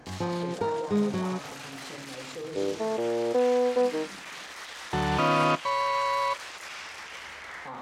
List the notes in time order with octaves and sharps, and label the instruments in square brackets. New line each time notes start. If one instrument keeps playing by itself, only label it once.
[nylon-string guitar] F#2
F3
A#4
G#3
F#3
[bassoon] G2
A3
A#2
B3
B3
D#3
[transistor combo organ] D2 F#3 A4
D#3 B3 C#4 F4 D#5
C#5 B5